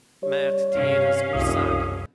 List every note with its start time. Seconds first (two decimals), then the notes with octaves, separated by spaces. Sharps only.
0.23 G3 C#5
0.75 G2 C3 C#4 F5
1.33 E1 C2 F#2 D#6